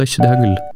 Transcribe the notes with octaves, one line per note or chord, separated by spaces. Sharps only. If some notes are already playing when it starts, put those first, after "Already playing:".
D5 F#5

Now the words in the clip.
asju teha küll.